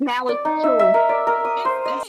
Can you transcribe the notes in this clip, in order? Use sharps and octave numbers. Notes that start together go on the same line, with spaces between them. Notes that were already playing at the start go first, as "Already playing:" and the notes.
D5
D#4
E5
E5
A#4
D5
A#4
D#6
C5
D#5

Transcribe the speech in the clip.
now it's two. It's six.